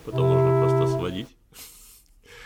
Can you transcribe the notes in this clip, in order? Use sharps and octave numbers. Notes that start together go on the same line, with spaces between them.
C3 E4